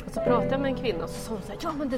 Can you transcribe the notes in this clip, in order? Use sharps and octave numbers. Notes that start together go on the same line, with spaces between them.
E5
C3 F3 G#3 B3 B4 D5